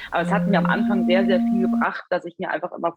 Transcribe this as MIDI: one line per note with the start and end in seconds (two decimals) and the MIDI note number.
0.18 0.71 53
0.72 1.81 58